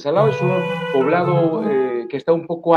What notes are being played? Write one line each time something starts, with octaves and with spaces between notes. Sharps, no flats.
C#3 B4
B2
C#3
F#3
F3
E3
F3
A4
C3
C#3 A4
D3
D#3 G#4
E3
A3
G#3 G#4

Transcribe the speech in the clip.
Salado es un poblado eh, que está un poco